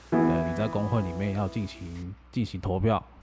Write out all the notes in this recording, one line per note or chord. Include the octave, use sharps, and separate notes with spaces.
E3 B3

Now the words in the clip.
呃你在工会里面要进行进行投票，